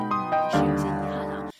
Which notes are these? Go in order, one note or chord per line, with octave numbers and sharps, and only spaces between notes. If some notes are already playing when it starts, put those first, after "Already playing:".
Already playing: B2 B3 D#4 G5 B5
C6 D#6
D#5 G5
D#2 D3 G3 D4 D5 F5